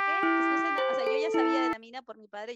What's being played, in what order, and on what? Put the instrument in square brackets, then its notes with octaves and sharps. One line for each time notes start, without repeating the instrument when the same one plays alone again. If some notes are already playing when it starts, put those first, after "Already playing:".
Already playing: [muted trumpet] G4
[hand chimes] E4
C5
A4
[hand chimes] E4 [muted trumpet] A4